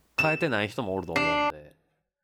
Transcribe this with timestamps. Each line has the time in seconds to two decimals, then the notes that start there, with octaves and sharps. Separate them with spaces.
0.19 E7
1.16 D4 C7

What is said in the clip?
変えてない人もおると思うんで、